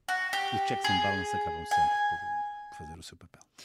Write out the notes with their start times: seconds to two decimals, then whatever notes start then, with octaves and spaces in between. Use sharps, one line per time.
0.08 F#4
0.33 G4
0.84 G#4
1.71 G#5